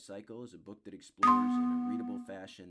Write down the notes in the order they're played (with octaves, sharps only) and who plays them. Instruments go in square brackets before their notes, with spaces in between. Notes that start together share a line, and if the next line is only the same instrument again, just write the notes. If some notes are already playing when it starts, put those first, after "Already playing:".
[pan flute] B3 [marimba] C6 D#6